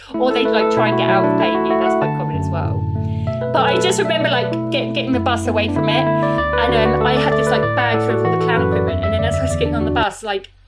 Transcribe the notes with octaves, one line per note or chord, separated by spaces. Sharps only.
A3 E4
A4
A3 B4
A4
B2 E4
E4
F#4
F#3 E4
D4
A3 E4
F#4
A3 F#4
E5
F#5
D3 A5
F#2
A2
A3
B2 E5
B4
F#3 A4
B4
A4
A3 A5
E5
B2 D5
B4
A3 E4
A3
F#2 E4
B3
D4
D3 E4
E4
A3 E4
D5
D2 D5
B4
D3 F#4
F#4
A3 A4
D5
A3 D5
B4
A2 D5
F#5
A2 A4
F#4
E3 F#4
A4
F#2 B4
D5
E2 E5
E5
D3 D5
E5
E2 D5
D4
F#4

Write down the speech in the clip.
or they'd like try and get out of paying you. That's quite common as well. But i just remember like get, getting the bus away from it. And um, I had this like bag full of all the clown equipment, and then as I was getting on the bus, like